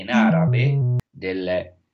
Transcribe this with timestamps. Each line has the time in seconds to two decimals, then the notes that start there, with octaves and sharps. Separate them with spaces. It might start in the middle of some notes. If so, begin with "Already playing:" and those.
0.13 A3
0.30 E3
0.48 B2
0.65 C#3
0.81 B2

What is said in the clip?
en árabe del